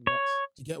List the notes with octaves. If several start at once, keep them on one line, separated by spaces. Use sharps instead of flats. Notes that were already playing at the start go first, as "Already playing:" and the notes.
C#5